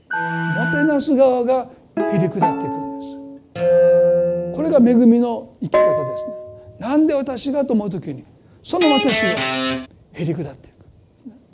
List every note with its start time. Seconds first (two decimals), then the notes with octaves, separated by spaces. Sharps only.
0.11 E3 A5 F#6 G6
1.97 E4 G#4
2.41 C#4 A4 A5
3.56 E2 F3
5.74 F#4 D#5
8.82 G#4
9.09 A3
9.37 C3 C4